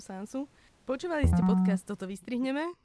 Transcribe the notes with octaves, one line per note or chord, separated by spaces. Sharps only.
E2
F3
F#3